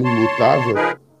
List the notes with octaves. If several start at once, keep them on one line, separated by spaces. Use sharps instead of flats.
C#5 A5 C6
F3 D#4 G#4 A#4 B4